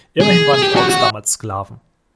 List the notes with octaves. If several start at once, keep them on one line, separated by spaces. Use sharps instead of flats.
G#4
G#4
G4
F#4
F#4